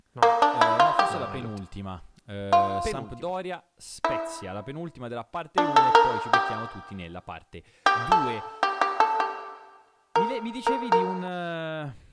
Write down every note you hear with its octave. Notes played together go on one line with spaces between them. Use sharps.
A#3
D4
E4
F4
G4
F4
E4
D4
A4
A#4
G4
G4
A4
G4
G4
A4
G4
A#4
A#4
A#4